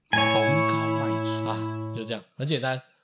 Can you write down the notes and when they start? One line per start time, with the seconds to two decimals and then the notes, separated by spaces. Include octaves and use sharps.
0.13 A2 E4 C#5 G#5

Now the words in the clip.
逢高卖出啊，就这样，很简单。